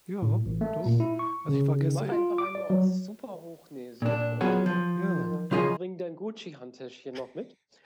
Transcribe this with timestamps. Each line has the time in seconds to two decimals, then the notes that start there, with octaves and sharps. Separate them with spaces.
0.22 A2
0.46 A1
0.61 A3
0.86 A#2
1.00 E4
1.19 C#6
1.49 C#3
2.12 F4
2.38 D6
2.55 D5
2.70 F#3
4.02 A#2 D4
4.41 F#3 B3 F4 F#4 G#4 C#5
4.66 F3
5.51 C#3 F3 F4 G#4 D#5 G#5